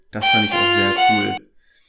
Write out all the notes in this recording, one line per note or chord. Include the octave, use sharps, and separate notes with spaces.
G5
F4
F#5